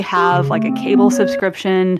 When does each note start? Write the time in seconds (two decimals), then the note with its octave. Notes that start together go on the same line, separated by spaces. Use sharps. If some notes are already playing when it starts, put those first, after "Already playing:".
0.02 B5
0.17 G4
0.32 C#3
0.52 A3
0.69 C4
0.91 B3
1.12 C#5